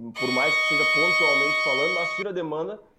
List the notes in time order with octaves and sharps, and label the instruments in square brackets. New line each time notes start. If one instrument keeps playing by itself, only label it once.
[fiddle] D#5 C#6